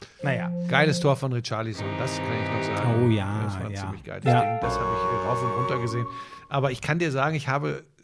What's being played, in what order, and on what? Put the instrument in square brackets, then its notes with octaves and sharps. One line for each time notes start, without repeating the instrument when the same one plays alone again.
[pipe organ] F3
[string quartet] G2 C3 D#3 E3 D#4 G4
[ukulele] A4 F5 [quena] G5
[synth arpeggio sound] A#1 [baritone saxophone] F#2 [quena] C#6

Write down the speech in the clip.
Naja. Geiles Tor von Richarlison, das kann ich noch sagen. Oh ja, Das war ein ja. ziemlich geiles Ja. Ding. Das habe ich äh, rauf und runter gesehen. Aber ich kann dir sagen, ich habe